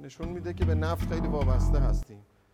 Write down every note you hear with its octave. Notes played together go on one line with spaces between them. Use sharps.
F#2
F2 A#3
F#1 F3
F1 F#3